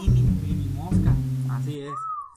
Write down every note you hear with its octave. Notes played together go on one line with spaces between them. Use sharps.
B2 G#3
F#2 C#3
G1
G#1 F#2
C3 B3